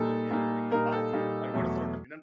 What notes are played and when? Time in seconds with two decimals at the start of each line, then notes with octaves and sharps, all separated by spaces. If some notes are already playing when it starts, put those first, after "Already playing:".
Already playing: A#2 G3 A#3 D#4 A4
0.31 A#2 G3 A#3 D#4
0.72 A#2 G3 A#3 D#4 A#4
0.92 A4
1.13 A#2 G3 A#3 D#4
1.54 E2 B2 F#3 A3